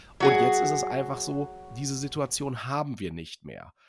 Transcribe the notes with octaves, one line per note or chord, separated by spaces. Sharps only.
F#3 F#4 G#4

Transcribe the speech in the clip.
Und jetzt ist es einfach so, diese Situation haben wir nicht mehr.